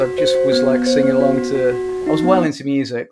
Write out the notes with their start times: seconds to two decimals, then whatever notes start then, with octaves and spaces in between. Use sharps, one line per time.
0.01 F#4
0.18 C5
0.35 F#4
0.52 B3
0.70 B3
0.86 C5
1.03 B3
1.20 F#4
1.38 F#4
1.55 F#4
1.72 F#4
1.89 F#4
2.07 D#4
2.24 B3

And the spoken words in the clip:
I just was like singing along to, I was well into music.